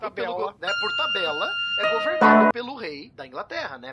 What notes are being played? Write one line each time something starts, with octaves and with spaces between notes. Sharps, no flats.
F6
D#5
D3 A3 F#4 B4